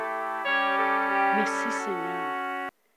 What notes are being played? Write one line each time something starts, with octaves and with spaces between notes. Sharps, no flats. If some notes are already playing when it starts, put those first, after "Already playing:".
Already playing: A3 E4 G4 A4
G3 C#4 G4 C#5
A4
G4
A4
C#4 F#4